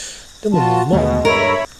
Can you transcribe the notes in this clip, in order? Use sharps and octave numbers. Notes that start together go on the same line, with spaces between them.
F3 F4 F#4 A5
D#2 B2 D3 G#3 A3
G2 A#4 C#5 E5 B5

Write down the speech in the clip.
でもまあ